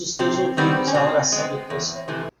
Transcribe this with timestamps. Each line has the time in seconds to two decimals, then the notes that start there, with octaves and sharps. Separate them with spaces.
0.19 C3 C4
0.57 D#3 G3 B3 C4
0.87 C#4
0.94 B2 C4
1.32 G#3 B3
1.70 E2
2.08 C3 E3 A3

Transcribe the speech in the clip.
os teus ouvidos à oração do teu servo,